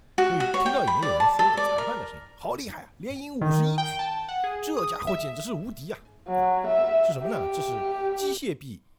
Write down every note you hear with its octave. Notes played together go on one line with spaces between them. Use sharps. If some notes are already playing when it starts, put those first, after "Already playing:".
F#4
F#4
C#5
G5
B5
D5
A5
A4
D5
A#4
D#3
G5
A5
F#5
G#4
D#6
E5
F#3
E5
G4